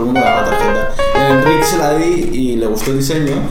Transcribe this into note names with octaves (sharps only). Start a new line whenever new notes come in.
F#5
F5
C5
G#4
A#4
C5
C#5
G#4
C5
A#4
G#4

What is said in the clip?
el mundo daba una tarjeta. Y a Enrique se la di y le gustó el diseño,